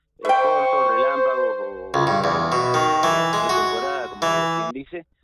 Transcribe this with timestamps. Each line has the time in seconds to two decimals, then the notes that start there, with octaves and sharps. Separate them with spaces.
0.25 C5 E5 G5 C#6
1.94 C#2
2.07 G2
2.24 E2
2.52 B2
2.74 D#3
3.03 E3
3.33 G#3
3.49 F#4
4.22 E3